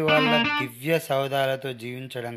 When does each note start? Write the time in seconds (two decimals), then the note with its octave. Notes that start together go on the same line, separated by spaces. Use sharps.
0.09 D4
0.17 C4
0.26 A#3
0.44 D4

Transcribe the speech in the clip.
వాళ్ళ దివ్య సౌదాలతో జీవించడం